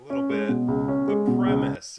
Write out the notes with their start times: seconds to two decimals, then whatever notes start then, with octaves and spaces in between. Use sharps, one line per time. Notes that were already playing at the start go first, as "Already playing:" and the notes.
0.10 C#4
0.30 G#3
0.49 B2
0.68 C#2
0.88 C#4
1.08 G#3
1.27 B2
1.46 C#2